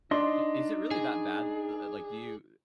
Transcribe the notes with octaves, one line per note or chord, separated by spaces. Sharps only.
D4 D#4 D#5 C6
G#4